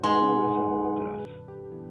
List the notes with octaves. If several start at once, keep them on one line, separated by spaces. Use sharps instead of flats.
G#3 D#4 B4 F#5 C6